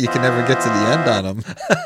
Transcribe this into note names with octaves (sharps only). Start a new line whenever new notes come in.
E3 B3 F4 C5 D#5 E5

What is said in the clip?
You can never get to the end on them.